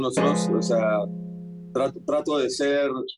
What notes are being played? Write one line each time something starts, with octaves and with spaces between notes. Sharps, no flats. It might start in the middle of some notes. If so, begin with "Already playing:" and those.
F3 G#3 B4 D#5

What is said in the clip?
Nosotros, o sea, trato, de ser,